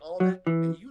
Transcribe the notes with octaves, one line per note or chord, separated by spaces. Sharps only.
F#3
E3